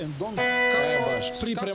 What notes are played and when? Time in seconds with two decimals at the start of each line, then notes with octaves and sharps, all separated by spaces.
0.37 B3 B4 E5